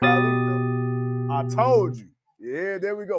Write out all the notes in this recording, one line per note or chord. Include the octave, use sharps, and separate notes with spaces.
B2 G4 D#6 A6